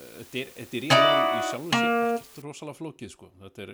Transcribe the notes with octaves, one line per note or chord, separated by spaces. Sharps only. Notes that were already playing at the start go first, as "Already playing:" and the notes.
D#4 E4 F#4 D5
A#3